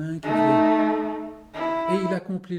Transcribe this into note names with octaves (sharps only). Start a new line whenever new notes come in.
A3 D#4
E4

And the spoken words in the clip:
a un qui vient et il accomplit